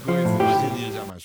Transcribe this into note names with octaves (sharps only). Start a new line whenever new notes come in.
F3
A2
A2 G4